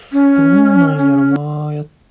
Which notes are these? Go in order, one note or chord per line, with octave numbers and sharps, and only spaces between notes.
C#4
C#4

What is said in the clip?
どうなんやろまあやっ